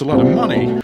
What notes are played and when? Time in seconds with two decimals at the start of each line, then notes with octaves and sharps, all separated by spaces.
0.12 C2 B2 G3 C4 F4
0.55 B1 B2 A3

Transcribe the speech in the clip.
a lot of money,